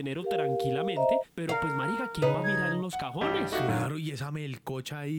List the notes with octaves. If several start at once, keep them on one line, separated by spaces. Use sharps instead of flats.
G4 A#4 F5
C5 D#5 E5 A#5
A#4 F5
C#3 D#4 B4
G#6
F#5
A1 G2 G3 G4 D#5
A3 D#4 F#4 G4 F5
F#2 A#2 D3 D#3 F#3